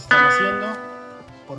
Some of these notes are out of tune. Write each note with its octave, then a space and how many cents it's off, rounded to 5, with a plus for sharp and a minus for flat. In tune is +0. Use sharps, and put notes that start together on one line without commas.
B3 +5